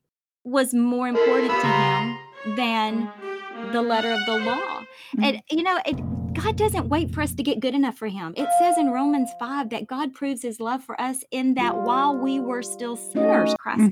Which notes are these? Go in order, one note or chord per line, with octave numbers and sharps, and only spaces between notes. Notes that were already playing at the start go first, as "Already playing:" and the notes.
E4 A4 A#4 C6
G3 B3 F4 B5 E6
C#3 A#5 C6
C#5
G#3
G4
A#3
F#5
C5
F1 A#1
F3 E5 F5
G3 F4
A3 C#4 D#4 F#4 D#5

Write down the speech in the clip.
was more important to him than the letter of the law. And you know, it, God doesn't wait for us to get good enough for him. It says in Romans 5 that God proves his love for us in that while we were still sinners, Christ Mhm.